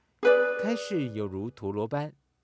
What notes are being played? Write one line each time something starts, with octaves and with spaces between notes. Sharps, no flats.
G#4 B4 D5